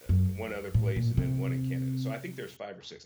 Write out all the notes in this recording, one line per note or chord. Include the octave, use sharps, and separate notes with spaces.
F#2
A2
A#2
C3